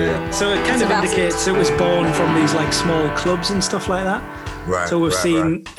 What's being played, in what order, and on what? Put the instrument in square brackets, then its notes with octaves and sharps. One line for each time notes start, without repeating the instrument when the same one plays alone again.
[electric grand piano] E2 E3 [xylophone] G4
[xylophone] D5 G5 B5
[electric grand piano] E2 E3 [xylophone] G4
[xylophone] D5 G5 B5
A4
G5 B5 E6 G6
[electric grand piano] D2 D3 [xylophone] A4
[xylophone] G5 B5 E6 G6
[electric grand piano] D2 D3 [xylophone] D5
[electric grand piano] G2 G3
[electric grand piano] A2 A3 [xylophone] B5 E6
[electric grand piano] G2 G3
[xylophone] D5
B5 E6
D5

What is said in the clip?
yeah, So it kind Acid of acid. indicates it was born from these like small clubs and stuff like that. Right, So we've right, seen right.